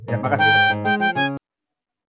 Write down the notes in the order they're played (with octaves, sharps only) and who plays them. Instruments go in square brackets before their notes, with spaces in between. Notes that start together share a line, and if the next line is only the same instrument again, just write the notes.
[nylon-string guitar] G#2
G#2
[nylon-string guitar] D#3 [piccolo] G5
[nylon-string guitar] G#2
G#2
[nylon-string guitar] G#3 [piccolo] G5
[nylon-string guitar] F3 [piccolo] G5
[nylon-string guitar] C#3 [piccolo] G#5